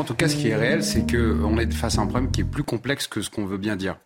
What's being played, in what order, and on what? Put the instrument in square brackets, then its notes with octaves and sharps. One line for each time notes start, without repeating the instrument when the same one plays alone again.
[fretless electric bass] D3
G#3
D#2 A#3
A#1 G#2 B2
F1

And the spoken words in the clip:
En tout cas, ce qui est réel, c'est qu'on est face à un problème qui est plus complexe que ce qu'on veut bien dire.